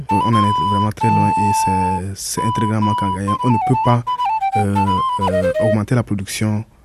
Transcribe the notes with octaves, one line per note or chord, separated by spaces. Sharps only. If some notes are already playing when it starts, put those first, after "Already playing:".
A5
B5
C6
B5
A5
B5
B5
C6
B5
A5
F#5
A5
B5
B5
B5
G5
A5
G5
G5
A5
B5
C6
B5
B5
C5
D#5
C5
D#5